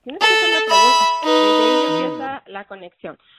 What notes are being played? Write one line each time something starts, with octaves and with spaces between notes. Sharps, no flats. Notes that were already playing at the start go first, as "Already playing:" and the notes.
A4
E5 B5
D#4 B4